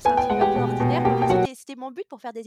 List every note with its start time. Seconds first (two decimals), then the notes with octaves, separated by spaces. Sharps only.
0.05 B3 G#5
0.17 G5
0.30 G#3 F#5
0.41 G4 G5
0.55 B2
0.80 B2
1.05 A#3 G4 G5
1.22 G5
1.29 F#3 F#4 F#5